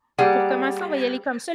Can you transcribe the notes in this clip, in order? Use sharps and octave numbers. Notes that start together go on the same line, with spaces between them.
G3 A#3 G#4 F#5